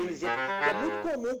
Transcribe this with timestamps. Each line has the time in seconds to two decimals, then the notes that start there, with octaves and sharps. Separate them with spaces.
0.25 A#2
0.37 C3
0.48 G3
0.60 D3
0.72 G#2